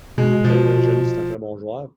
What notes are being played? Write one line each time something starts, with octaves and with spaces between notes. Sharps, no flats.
B2 G#3
B2 F3